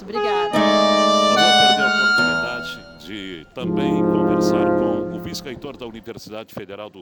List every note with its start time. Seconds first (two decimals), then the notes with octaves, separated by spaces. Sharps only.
0.16 G#4
0.53 G#3 A3 D#4 D5
1.37 F#5
1.81 F6
2.18 E2
3.62 C2 G#2 F3